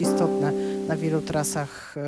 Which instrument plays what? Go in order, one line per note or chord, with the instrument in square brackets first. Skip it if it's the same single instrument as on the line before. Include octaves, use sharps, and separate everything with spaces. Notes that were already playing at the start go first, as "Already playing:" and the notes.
[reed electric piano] G3 C4 D4 G4